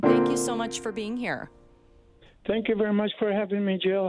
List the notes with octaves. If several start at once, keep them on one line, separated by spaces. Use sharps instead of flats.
A#2 D3 A#3 C4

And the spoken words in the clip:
Thank you so much for being here. Thank you very much for having me, Jill.